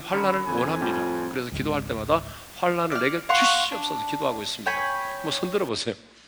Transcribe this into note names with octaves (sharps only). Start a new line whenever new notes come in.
D3 D#3 C#4 B5
F2 G#5
A2 G3 F4
G#1 C#2 G#3
D5 F6
F5 F#5 C6 C#6
D4
C#5 G5 G#5 B5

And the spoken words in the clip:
환란을 원합니다. 그래서 기도할 때마다 환란을 내게 주시옵소서 기도하고 있습니다. 한번 손 들어 보세요.